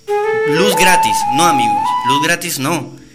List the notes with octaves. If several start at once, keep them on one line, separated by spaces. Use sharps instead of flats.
G#4
A4
B4
A5
G#5
A5
B5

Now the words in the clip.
luz gratis, no amigos, luz gratis no.